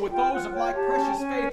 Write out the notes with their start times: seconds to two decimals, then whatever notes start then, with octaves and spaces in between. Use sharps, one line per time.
0.11 F4 G5
0.33 F4 F#5
0.53 C#5 G5
0.74 G4 A5
0.97 C#4
1.06 G5
1.17 C#4 G#5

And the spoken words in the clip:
with those of like precious faith